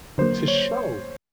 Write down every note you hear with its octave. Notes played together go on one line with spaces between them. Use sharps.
D3 F#3 A#3 C5
C#5